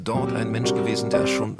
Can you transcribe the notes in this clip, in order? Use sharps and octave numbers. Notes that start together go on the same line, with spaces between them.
A#2 F#3 C4 G4
C3 G3 D4 F#4 A#4
G3 C4 G4 D5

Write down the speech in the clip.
dort ein Mensch gewesen, der schon